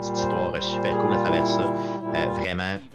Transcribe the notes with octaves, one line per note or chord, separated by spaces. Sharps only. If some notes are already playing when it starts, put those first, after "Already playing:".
Already playing: A#2 G3
C5
A#2 G3 C5
C5
G#4
F4
E4
A#2 G3 E4
F4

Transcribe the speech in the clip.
petite histoire super cool à travers ça. vraiment